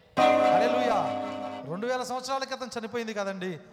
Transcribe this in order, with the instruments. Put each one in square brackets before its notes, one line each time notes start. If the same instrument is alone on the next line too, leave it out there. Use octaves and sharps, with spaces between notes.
[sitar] G2 D4 [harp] C4 D#5